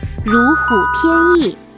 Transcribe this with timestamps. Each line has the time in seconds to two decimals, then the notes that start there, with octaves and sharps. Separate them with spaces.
0.28 D#6 F#6
0.68 B5
1.09 D#6 F#6